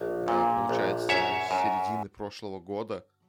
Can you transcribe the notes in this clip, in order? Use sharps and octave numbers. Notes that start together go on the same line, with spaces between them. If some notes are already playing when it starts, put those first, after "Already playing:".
Already playing: A#1
A#2
A#1
F#2 C#5 E5
F#2